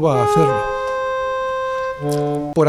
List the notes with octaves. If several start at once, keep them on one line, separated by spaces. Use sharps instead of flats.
G#4
C5
D3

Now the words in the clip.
va a hacerlo por